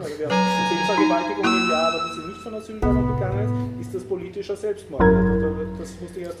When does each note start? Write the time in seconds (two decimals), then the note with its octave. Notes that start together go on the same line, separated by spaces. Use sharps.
0.30 F#3 B4 G#5 A#5
0.98 D#4
1.43 A#3 E4 E6
2.82 C2 A2 B3
3.32 A2
4.99 G#1 F#2 F#3 E4 A#4 G#6